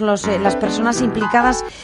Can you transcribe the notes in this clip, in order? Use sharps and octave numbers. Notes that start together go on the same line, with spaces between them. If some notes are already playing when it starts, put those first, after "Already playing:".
F#2
C4 D4 A4 B4 E5 G5
G#3 B3 D4
B2 E3 G4
G#5 A5 B5 C6 D#6 F#6
F#4 A4 G5 G#5 B5